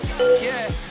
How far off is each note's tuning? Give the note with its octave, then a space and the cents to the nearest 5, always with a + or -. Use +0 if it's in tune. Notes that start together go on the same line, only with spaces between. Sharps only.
B4 +10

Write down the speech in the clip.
Yeah.